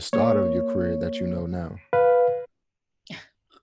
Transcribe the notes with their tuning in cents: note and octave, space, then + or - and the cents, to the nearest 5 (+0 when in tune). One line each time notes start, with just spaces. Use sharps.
A#3 +0 C#5 +0
B4 +0 F5 +0